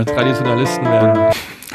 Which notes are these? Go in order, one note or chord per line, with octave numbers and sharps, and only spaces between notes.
D3
F4
B4
F3
E4
A2
E4